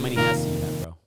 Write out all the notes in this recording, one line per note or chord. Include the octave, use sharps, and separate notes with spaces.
F1 D#2 D#3 A#3 F4 A#4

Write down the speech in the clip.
How many hats do you have, bro?